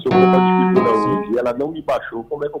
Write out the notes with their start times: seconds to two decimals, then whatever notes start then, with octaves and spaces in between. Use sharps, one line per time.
0.11 F#3
0.76 G#3